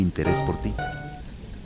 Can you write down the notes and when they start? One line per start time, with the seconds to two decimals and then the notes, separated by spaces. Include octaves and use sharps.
0.25 C#3 G4 A#4 D#5
0.58 A1
0.78 D3 F#5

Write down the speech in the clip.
interés por ti?